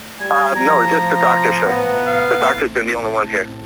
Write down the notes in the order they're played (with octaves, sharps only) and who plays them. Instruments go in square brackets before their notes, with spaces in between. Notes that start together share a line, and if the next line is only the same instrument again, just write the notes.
[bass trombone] G3 [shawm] G#5
[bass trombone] F3 [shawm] A#5
[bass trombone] B3
[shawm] F5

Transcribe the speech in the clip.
Uh, no, just the doctor, sir. The doctor's been the only one here.